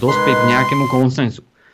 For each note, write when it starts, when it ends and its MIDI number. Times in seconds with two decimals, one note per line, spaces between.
0.08 0.66 51
0.08 0.66 56
0.08 0.66 71
0.08 0.97 84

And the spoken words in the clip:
dospieť k nejakému konsenzu.